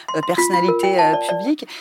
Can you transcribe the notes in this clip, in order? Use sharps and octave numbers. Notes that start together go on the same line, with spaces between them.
C6
C6
F4
F4
A#4
G5
A5
D5
D5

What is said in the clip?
euh, personnalités publiques.